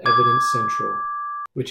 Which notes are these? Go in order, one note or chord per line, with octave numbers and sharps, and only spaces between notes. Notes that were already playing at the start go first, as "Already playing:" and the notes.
D6 G#6